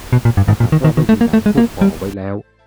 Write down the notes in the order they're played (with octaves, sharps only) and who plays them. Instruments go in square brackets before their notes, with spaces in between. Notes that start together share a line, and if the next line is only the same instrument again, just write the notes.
[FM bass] B2
A#2
G2
G#2
A#2
D#3
D#3
D#3
A3
A#3
A3
G#3
A#3
G3